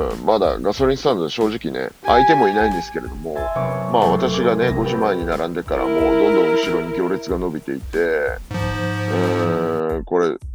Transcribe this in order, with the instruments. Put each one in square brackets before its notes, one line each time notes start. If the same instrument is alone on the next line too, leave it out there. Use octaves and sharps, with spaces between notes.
[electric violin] G4 G#5
[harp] E5 G#5 A5 C6
F#1 C3 B3 D4 C#5 D6
F#1 A3 A4 C7
A#4 G#5 C6 D6
C2 A#6
G3 C4 G4 A4 B4 G5
[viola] E4 A#4
[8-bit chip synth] G#2 F3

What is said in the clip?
ん、まだガソリンスタンド正直ね、相手もいないんですけれども、まあ私がね、5時前に並んでからもうどんどん後ろに行列が伸びていて、うーん、これ